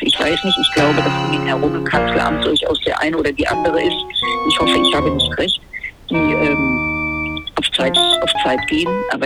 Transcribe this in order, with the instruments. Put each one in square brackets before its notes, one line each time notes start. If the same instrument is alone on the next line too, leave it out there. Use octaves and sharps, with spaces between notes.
[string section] G5 E6 F#6
[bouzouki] C#3 F3
[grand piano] A#1 A#3
[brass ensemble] D3 F3 D#4 [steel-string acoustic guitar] F#4 G#5
[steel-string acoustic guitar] B3 [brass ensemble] C4 F4 A#4 [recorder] C#6
[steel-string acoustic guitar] C4 D5 [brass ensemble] F4
[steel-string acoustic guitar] D#2 C5 [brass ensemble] B2
[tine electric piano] D#2 D#4 [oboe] D6
[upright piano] F3
F4
E5
G#5
B6
B4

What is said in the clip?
ich weiß nicht. Ich glaube, dass um ihn herum im Kanzleramt durchaus der eine oder die andere ist. Ich hoffe, ich habe nicht recht, die ähm, auf, Zeit, auf Zeit gehen. Aber